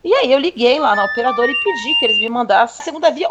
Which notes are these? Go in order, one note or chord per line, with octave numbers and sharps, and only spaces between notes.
D#6
A6
D6
A#6
F7
A#5
F7